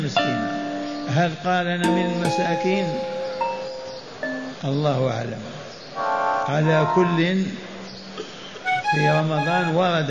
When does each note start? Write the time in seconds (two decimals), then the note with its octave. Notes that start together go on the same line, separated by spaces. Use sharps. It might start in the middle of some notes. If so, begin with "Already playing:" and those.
0.17 D4 D5 E5 F5
1.84 A#3 E4 C5
2.25 G#5
3.41 A#5
4.23 C4 D#5
5.97 A3 C4 D4 C#5 F5 G5
6.64 A3 F4 A#5
8.65 F#5
8.83 G#5
9.37 G#5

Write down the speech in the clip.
مسكينا. هل قال لنا من المساكين؟ الله أعلم. على كل في رمضان ورد